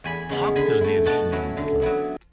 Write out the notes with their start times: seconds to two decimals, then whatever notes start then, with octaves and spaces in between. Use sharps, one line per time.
0.04 E2 G#5 B5
0.29 C#3 G#3 B3
0.56 D3 G#5 B5
0.81 A3 E4
1.06 B2 F#5 A5
1.32 F#3 C#4 E4
1.57 D3
1.82 F#3 B3 E4